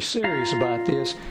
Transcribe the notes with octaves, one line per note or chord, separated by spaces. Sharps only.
F4 F5 A#5